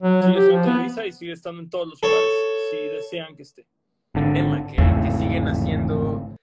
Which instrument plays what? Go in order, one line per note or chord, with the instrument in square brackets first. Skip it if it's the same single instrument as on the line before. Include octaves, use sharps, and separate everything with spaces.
[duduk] F#3
F#3
G4
F3
B3
[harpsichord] A4 C#5
[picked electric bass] G#1 D3
[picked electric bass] G#1 A2 C#3 [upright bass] E2